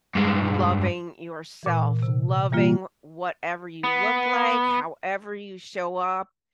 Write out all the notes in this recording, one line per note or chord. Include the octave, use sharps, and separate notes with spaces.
G2 G#3
A#2 E3
C3
E3 G3 A#3 F4
B3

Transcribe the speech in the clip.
loving yourself, loving whatever you look like, however you show up.